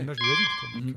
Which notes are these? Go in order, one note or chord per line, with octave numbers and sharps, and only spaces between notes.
C6 D6 G#6